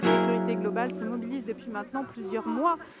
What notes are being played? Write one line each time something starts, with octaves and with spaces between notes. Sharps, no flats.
F#3 A#3 E4 G#4 A#4